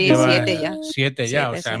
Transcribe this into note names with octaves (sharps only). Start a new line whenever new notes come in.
D#4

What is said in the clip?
Sí, llevas siete ya. Siete ya, Siete, o sea, sí.